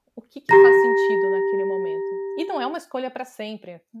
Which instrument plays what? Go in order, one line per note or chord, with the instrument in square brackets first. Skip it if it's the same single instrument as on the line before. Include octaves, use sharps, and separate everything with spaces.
[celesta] G4 A#5 A#6